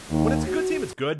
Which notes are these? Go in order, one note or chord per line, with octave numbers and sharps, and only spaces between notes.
D#2
F#4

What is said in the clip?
when it's a good team, it's good.